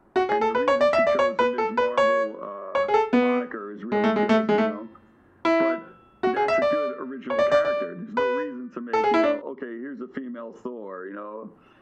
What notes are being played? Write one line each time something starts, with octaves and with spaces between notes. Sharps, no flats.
F#4
G#4
A4
B4
C#5
D5
E5
D5
C#5
B4
A4
B4
C#5
C#5
G#4
A4
B3
G#3
A3
G#3
A3
G#3
A3
E4
F#4
G#4
E5
D5
C#5
D5
D5
D5
B4
A4
G#4
E4
D4